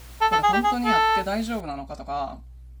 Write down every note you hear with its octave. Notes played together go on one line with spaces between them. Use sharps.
A4
A4
G#4
G4
G#4
A4